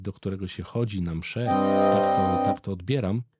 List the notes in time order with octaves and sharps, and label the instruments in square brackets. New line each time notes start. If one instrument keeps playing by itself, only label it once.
[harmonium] G2 G3 C4 D#5 G5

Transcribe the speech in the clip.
do którego się chodzi na msze. Tak to, tak to odbieram.